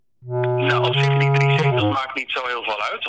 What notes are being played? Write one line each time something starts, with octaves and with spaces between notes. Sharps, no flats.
B2
C#3
D#3
C#3
B2
G#2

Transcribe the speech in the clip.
Nou, op zich, die drie zetels maakt niet zo heel veel uit.